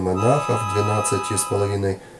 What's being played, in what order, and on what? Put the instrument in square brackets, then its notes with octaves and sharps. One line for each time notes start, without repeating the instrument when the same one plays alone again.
[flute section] G#5 B5 D#6 E6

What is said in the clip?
монахов, двенадцатью с половиной